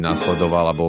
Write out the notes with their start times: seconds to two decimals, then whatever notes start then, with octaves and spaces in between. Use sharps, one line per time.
0.09 G2 D#3 A#3 D#4
0.20 G#3 A#3 C4 G#4 A4